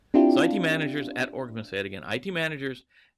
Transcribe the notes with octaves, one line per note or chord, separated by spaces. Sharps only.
C4 D4 E4 F4 G4